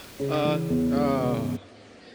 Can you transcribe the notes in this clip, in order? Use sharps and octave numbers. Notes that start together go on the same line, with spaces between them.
C#3
E3
E2
G#3
C#3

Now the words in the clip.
啊啊！